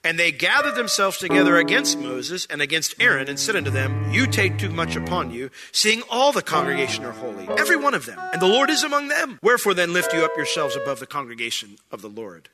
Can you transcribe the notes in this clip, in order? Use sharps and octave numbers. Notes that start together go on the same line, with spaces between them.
D5 D#5
E3 D4 G#4 D#5
C#3
G#2 D3
E2
F3 F4 F#4 E5 F5
A2
G#3 A3 C#5
F#4
A#4 C5 E5 B5
C#5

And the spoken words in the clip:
And they gathered themselves together against Moses and against Aaron, and said unto them, You take too much upon you, seeing all the congregation are holy, every one of them, and the Lord is among them. Wherefore then lift you up yourselves above the congregation of the Lord.